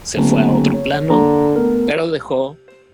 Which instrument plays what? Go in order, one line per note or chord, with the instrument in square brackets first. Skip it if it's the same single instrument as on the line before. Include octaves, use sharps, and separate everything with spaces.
[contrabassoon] F#1 [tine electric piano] D3 A3 B3
[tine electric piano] C#5
[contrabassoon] D3 [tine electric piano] A#3 A#5
[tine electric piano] A3 B3 A#4